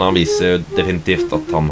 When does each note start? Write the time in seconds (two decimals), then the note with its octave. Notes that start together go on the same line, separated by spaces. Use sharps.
0.09 F4
0.25 G#4
0.70 G4
1.16 F4
1.32 D#4
1.47 F4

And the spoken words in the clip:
han viser definitivt at han